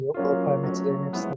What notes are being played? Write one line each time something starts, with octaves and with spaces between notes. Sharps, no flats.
F#3 A#3 C#4 F4
F#3 A3 C#4
F3 G#3 B3 E4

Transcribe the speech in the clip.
yok. O parametrelerin hepsine